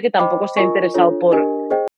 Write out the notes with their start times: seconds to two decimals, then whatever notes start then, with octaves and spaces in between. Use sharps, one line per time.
0.19 C5 D#5 G5 B5 D6
0.57 F4 A#4 D#5 G#5 C#6
0.94 D4 F4 A4 C#5
1.32 D4 G4 A#4 D#5 G#5
1.70 G#4 C5 D#5 G5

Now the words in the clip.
que tampoco se ha interesado por